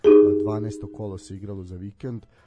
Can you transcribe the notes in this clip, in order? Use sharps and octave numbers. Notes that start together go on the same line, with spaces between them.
D#4 G4 G#4